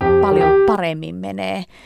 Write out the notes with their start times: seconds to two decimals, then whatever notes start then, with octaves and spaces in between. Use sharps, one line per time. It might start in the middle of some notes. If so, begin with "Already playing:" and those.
0.01 F2 G4
0.21 G4
0.31 D#3
0.41 G4